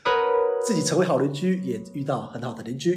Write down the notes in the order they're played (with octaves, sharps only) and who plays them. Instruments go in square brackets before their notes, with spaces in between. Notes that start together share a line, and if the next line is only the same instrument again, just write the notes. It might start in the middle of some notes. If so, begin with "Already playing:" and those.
[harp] F#4 A#4 B4 C#5 B5 D#6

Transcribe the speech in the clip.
自己成为好邻居，也遇到很好的邻居。